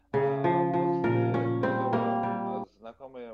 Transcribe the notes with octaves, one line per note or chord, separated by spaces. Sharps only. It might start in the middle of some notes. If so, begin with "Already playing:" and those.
C#3
F3
F3
A#2 A#4
A#2 C#4
G3 C4
G3 A#3
G3